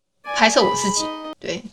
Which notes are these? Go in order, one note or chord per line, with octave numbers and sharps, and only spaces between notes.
D5 G#5
G#4 B5
D#4 D#5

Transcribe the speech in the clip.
拍摄我自己，对，